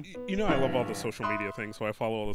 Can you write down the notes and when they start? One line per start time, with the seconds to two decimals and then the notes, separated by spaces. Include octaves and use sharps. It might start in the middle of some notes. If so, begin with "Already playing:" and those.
0.15 B3
0.48 A#1 G2 E3 E5 G#6 F7
1.23 E5 B5 C6 D#6 F#6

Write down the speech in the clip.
y- you know, I love all the social media things, so I follow all the